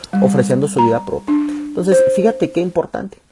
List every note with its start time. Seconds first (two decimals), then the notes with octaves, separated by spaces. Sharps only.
0.13 G3
0.79 A#5
1.28 D4
1.92 C5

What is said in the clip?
ofreciendo su vida propia. Entonces, fíjate qué importante.